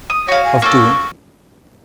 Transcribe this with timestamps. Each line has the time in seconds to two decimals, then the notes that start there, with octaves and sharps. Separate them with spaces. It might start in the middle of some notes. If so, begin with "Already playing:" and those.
0.10 D#6
0.28 F#4 C#5 F5
0.44 G#5
0.62 A#3 F#4 A4 C#6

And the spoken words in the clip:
of doing.